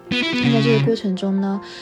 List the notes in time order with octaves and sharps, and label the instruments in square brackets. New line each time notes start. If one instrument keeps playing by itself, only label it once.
[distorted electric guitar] B3
E4
B3
C#3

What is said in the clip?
那在这个过程中呢，